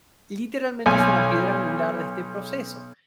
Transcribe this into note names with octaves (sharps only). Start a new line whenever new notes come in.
B1 G#5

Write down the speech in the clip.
literalmente es una piedra angular de este proceso.